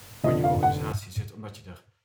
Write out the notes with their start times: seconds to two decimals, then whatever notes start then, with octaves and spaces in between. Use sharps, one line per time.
0.24 F1 F2 D3 F3 D#5
0.44 F5
0.63 F#5